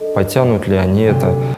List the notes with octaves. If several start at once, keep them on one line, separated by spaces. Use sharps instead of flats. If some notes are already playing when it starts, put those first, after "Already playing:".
Already playing: G3 D4 A4 D#5
F#2 F#3 A#3
D2 C3 F#3 C4 G4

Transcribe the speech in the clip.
Потянут ли они это